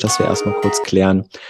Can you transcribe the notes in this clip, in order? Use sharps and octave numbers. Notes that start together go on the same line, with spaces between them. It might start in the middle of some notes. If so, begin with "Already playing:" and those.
B3 F#5 C#6
D#4 G#4
A#4
G5
F#4 E5 A#5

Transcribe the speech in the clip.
dass wir erstmal kurz klären,